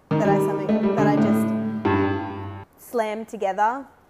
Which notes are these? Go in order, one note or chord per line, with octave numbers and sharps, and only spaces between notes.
D#3
G3
A3
G3
D3
A2
G2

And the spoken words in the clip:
that I something that I just slammed together.